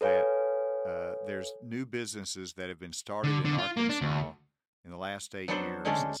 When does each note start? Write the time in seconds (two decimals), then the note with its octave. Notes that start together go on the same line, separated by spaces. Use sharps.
0.01 A4 B4 C#5 F5 G#5
3.24 D3
3.45 D3
3.58 F4
3.77 A#3
3.89 D4
4.01 D2
5.48 F#3 B3 D4 F#4 A4 C5
5.85 D3 G#3 A3 C#4 D4 A4